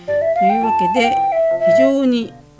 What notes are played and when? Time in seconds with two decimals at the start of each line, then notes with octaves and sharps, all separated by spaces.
0.08 D5
0.22 E5
0.35 F5
0.50 G5
0.64 A5
0.96 F5
1.04 G5
1.32 E5
1.59 E5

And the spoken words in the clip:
というわけで非常に